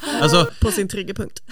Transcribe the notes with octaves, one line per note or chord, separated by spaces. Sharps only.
D4
A#3
A#4